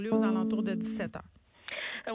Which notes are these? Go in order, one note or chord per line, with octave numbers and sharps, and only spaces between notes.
A3 C#4